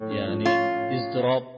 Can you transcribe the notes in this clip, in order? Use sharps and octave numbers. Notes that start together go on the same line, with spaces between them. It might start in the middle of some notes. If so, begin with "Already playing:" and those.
Already playing: A2
C#4
F3
C#4 F4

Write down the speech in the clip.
ya'ni iztirob